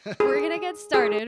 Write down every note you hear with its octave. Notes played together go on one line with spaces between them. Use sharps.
G#4
G#4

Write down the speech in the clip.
we're going to get started.